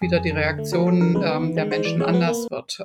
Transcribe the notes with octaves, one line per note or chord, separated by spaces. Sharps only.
F2 G#4
F2 G#4
D3 A4
D3
A3
F#3 A#4
F#3 A4
D3 A#4
G#3 B4
B3
E3
G#3
G#3 C5
E3 D5
G#3 C#5
B3 B4
A#3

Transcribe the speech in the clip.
wieder die Reaktionen ähm, der Menschen anders wird.